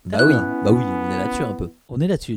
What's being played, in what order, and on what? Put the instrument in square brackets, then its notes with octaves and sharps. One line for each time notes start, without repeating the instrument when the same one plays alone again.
[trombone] B3 [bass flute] C#4 [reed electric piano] E4 [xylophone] F#6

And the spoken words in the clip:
Bah oui, bah oui, on est là-dessus un peu. On est là-dessus.